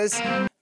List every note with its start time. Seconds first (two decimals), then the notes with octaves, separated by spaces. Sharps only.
0.13 A#3
0.24 G3 C4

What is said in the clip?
Es